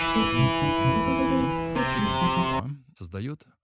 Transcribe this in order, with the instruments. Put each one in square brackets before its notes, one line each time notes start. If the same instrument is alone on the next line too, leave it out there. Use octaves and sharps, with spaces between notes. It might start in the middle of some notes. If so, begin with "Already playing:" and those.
Already playing: [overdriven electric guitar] E3
[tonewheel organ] A3
C3
D3
C3
A3
C4
C4
C4
[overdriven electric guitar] C3 [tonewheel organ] B3
[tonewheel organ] G#3
F3
F3